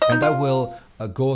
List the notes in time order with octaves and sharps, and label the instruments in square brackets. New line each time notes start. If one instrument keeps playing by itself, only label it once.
[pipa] D#5
D#4
F4